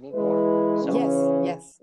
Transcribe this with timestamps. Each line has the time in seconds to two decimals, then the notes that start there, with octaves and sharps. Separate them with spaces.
0.13 E3 G#3 E4 B4
0.80 C#3 E3 C#4